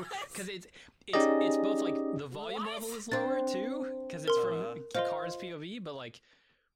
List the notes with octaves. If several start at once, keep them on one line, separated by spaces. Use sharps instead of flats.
C#4 D#4 G4 G#4 D5 D#5
C4 D4 A6
A#4 C6
F4 C5 D#5 C6